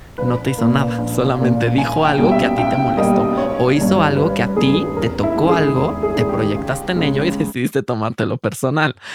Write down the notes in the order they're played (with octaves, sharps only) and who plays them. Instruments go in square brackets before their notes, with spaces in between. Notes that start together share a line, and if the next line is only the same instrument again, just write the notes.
[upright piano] A#1 B4
A#2 A#3
A#1
A#2 A#3
B1 G#5
G5
B2 G3 A#3
E5
B1 G5
B2 G3 A#3 D#5
G#1 C#5
G2 D#3
G#1 B4
G2 D#3 G#4
E2 A#4
E4
D#3 G#3
G#4
E2
G#4
D#3 G#3
G4
C#2
C#3 G#3